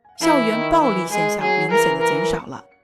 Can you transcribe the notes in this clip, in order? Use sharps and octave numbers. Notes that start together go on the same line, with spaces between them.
E3 E4
D#3
E3 E4
G#3 G#4
F#3 G#4
E3 A#4
A#4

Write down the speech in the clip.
校园暴力现象明显的减少了，